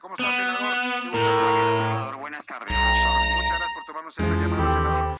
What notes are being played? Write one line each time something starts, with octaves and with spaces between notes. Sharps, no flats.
B3
A2 A#4
B1 A#5
F2 E3 F3 G#3 C#4
D#2 C4 G4 A4 B5